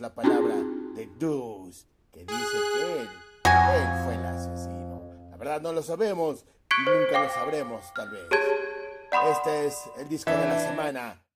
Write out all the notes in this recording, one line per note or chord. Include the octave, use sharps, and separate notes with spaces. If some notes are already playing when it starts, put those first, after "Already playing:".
C4 D4 D#4 F4 F#4 G#4
G#4 F#6
F2 F#4 G#5
C#6 F#6 G#6 B6 C#7 D7
C5
F5 G5 D6
F6
G4 G#4 C#5 A5 G#6
D5 F#5 B5 C6 D#6
E3 D4 E5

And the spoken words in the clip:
la palabra de Deuce, que dice que él, él fue el asesino. La verdad no lo sabemos y nunca lo sabremos, tal vez. Este es el disco de la semana